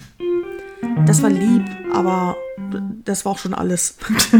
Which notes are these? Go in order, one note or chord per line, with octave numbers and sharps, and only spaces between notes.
F4
G4
A#3
D#3
C#4
G4
G3
F#4
F4
C5
G3